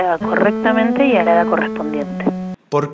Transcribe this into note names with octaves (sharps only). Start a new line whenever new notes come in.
A3
B3
A3
A3
F#3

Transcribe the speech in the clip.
haga correctamente y a la edad correspondiente. ¿Por